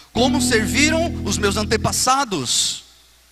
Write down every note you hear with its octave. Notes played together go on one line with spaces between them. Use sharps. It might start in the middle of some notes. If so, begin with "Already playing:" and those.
E1 B3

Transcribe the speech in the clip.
como serviram os meus antepassados.